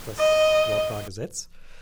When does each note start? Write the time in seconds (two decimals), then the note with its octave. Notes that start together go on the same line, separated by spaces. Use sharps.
0.19 D#5